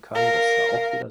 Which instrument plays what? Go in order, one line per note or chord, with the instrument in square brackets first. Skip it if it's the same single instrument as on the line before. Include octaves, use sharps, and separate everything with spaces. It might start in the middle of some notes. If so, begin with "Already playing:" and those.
[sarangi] A#4 [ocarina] F5